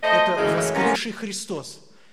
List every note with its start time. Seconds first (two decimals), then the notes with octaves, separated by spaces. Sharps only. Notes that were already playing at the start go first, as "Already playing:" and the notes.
0.03 A3 C5 D#5
0.37 F#2 A2 C#3 E3 G#3
0.75 C3 F3 B3 C#4 A#4